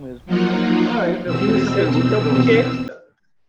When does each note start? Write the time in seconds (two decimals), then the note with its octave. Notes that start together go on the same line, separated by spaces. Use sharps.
0.26 F3 F#3 A#3 D#4 F4 F#4
1.25 E2 B2 C4 E6